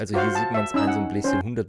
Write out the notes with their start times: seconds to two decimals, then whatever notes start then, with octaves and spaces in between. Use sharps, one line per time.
0.14 F4 F#4 C5 F5 F#5
0.35 A5
0.54 E5
0.74 C#4 D#4 E6
0.87 F#5
1.24 C#4 C5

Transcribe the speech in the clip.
Also hier sieht man es ein, so ein Bläschen 100